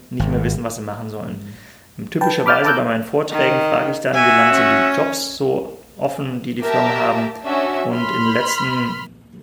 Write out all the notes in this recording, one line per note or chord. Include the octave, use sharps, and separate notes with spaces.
G#1
B4 G5 A5
B5 D6 F6 G6 A6
A5 A#5 D6 E6 F#6 G6
D#3
F#4 E5 G#5
C#4
G4 A#4 E5 A5 A#5
C#4 D4 F#4 E5
B5 C6 F6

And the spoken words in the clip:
nicht mehr wissen, was sie machen sollen. Mhm. Typischerweise bei meinen Vorträgen frage ich dann, wie lange sind die Jobs so offen, die die Firmen haben. Und in den letzten,